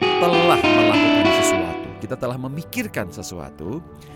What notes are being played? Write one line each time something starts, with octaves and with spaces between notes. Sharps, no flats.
F#4 G#4
F4 G4
D#4 F4
D4 E4
E4 F#4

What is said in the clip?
telah melakukan sesuatu, kita telah memikirkan sesuatu,